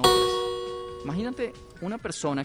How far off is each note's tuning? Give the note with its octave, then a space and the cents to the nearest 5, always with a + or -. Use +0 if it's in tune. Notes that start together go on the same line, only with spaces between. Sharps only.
F#4 -5 A#4 +45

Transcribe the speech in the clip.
otras. Imagínate una persona